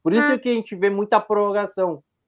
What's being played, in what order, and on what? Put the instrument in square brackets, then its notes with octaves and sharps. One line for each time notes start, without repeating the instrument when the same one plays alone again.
[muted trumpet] D4